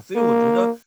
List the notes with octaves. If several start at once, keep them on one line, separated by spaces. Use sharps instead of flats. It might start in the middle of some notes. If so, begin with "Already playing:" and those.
A#3